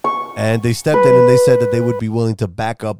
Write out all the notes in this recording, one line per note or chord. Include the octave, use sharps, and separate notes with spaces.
C#6
B4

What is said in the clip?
And they stepped in and they said that they would be willing to back up